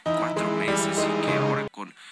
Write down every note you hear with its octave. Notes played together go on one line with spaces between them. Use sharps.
E3 D#4
E3 G#3
E3 G3
G#3 D#4
C#3 G#3